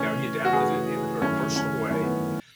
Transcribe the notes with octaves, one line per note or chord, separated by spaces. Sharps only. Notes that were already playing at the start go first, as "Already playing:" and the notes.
Already playing: C#3 E3 A3 C#4 E4 B4
F#4
C#3 E3 A3 E4 G#4 B4
F#2 D#3 A3 C#4 E4
C#4
F#2 D#3 A3 C#4 E4
B3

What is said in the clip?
Now, he adapted it in a very personal way,